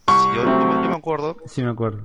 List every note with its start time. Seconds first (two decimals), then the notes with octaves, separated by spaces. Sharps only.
0.08 C2 C#6
0.43 C3 F#3 A3 C4